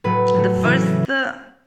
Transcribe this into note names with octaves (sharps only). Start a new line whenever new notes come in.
A2 F#3 A3 B4
A2 F#3 A3
C#3 E3 C#4 E4 E5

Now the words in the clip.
the first uh,